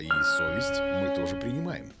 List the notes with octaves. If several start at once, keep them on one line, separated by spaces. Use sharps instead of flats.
C#4 F6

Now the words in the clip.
и «Совесть» мы тоже принимаем.